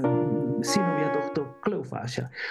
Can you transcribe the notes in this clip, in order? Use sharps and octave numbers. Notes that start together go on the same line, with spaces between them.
D4 F4 A#4
C#4